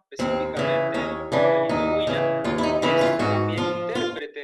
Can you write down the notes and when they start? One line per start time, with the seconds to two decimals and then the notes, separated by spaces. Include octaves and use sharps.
0.19 D#2 C4
0.57 C#3 E3
0.94 D#2 C#4
1.32 C#3 E3 D4
1.69 D#2 D#4
2.07 C#3 E3
2.44 D#2 F4
2.58 E4
2.63 D#4
2.82 C#3 E3 E4
3.01 F4
3.19 G#2 F#4
3.57 F3 F4
3.95 F4